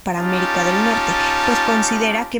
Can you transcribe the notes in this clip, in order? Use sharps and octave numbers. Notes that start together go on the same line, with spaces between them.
C#4 D#4 F4 G4 A5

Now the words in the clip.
para América del Norte, pues considera que